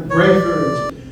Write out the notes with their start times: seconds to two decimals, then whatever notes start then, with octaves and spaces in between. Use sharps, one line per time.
0.10 C#5
0.22 F#3 D5